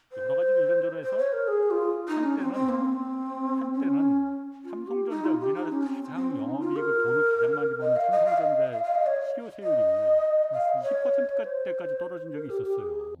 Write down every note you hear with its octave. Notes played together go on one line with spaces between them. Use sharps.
C5
C5
C#5
A#4
G#4
F4
D#4
C#4
C4
C4
A#3
C#4
C4
C#4
F4
G4
D#4
F4
G4
D#4
C#4
C4
C4
C4
C#4
D#4
F4
A#4
D#5
F5
D#5
F5
D#5
F5
F5
D#5
C#5
D#5
F5
D#5
C#5
C5
A#4
G4
G4
G#4